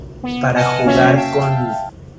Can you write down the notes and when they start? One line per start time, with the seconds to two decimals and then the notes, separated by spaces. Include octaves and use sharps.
0.24 B3
0.55 B4 D#5 F#5 G#5 A5 F6
0.85 A#3 C#4 F#4 C#5 E5
1.13 E5 F5 G5 A5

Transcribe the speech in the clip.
para jugar con...